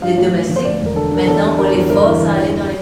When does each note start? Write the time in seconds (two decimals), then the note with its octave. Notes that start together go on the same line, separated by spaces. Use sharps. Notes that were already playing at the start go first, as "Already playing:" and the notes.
0.02 G2 F5
0.18 A1
0.34 A1
0.49 F3
0.56 C5
0.65 D2 D5
0.81 E1
0.86 A#4
0.96 D3 A4
1.12 D3
1.17 A#4
1.27 E2 A4
1.44 G3
1.59 G3 A#4
1.74 E2
1.90 G1 A#4
2.06 E3
2.21 E3
2.37 E3